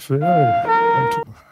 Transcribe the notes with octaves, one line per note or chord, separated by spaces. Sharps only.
F5
A#4